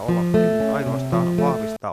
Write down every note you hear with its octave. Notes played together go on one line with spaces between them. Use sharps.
F3
A3
C#4
C3
F3
A3